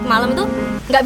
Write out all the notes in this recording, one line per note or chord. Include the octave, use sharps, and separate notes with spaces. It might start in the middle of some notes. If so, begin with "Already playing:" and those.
Already playing: G#3 A#3
C4
A#3
C4
A#3
G#3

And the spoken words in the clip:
malam itu nggak